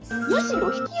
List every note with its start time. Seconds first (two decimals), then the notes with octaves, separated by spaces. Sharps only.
0.10 A#3 G6
0.21 F6
0.32 A#3 F6
0.43 F6
0.53 C4 E6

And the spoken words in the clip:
むしろ引き